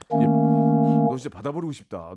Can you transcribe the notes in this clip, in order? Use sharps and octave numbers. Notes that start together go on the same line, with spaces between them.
D#3 A3 A#3 C#4